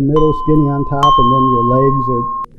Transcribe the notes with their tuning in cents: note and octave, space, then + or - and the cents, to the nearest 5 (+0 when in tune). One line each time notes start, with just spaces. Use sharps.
C6 -25
C6 +40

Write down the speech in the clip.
middle, skinny on top, and then your legs are